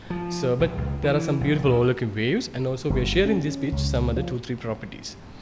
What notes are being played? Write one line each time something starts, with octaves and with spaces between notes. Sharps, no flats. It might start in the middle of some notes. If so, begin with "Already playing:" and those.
F3
A#1
C#2
E3
A#1
D2
G1
C#4
C#2
F3